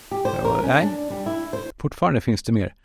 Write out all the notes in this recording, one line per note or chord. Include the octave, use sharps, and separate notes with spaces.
G4
C5
A#4
C#4
D4
G3
E4
C5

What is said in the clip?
Och, nej, fortfarande finns det mer.